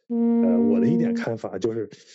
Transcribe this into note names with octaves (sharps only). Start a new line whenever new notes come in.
A#3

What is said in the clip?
呃，我的一点看法就是，